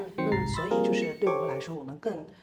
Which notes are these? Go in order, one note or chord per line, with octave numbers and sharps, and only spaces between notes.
D#3 F#3 C4 G5 C6 C#7
G1 C2 G#2 A#5 A6 C7
B5 C6 E6 A6
G3 A#3 C4 F4 G#4 A#4
C#7
G4 A4 C5 C#5 C#6 D6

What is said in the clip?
嗯嗯嗯所以就是对我们来说，我们更